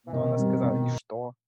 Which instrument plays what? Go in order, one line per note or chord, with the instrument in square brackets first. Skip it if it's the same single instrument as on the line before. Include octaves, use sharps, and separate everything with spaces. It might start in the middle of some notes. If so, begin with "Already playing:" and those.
[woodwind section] E3
[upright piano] B2 [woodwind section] D#3
[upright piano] G3 C4
B2